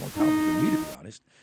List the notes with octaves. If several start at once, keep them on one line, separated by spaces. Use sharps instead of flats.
D#4